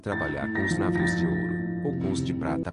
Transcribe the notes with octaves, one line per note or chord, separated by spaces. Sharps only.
A2 A6
A2
A#6
F3
A#6
F3 A6
A2
A2
C3
C3
E3